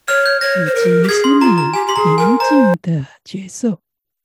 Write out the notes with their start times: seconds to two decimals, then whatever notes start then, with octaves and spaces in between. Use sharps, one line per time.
0.08 C#5 F6
0.26 G6
0.41 C#5 A#6
0.66 C5
0.75 A#4
1.03 G4
1.08 G#4 G#6
1.24 C6
1.40 F4 A#5
1.58 A#5
1.74 G4 G#5
1.87 G4 C6
1.96 G#4 A#5
2.18 A#4 G#5
2.40 C5 A#5